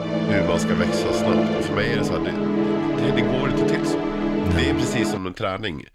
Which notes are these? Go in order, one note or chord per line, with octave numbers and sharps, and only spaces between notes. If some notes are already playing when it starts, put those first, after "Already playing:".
Already playing: G#2 E3 A3 D5
F4
E2 D3 G#3
E4
D4